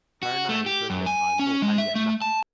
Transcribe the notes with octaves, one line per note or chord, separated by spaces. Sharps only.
F#4
A3
G4
F#2
G#5
C#4
G#3
E5
A3
A5